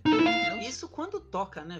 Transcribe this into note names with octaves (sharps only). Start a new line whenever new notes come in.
D#4
A4
E4
F5